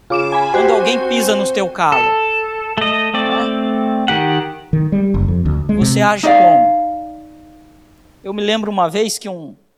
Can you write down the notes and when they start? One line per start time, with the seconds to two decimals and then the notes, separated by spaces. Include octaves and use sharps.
0.10 C#3 F4 D6 E7
0.32 G#5 B5
0.53 F#4 G4 C5 G#5
0.83 C4
1.92 A4
2.78 A3 D#5
3.14 A3 C4 D5
4.08 D#3 G4 F#5
4.73 D#3
4.92 G3
5.14 F#1
5.28 F2
5.46 D2
5.69 G#3
5.81 C3
6.23 D#4 D5 F5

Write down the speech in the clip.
quando alguém pisa no teu calo, não é? Você age como? Eu me lembro uma vez que um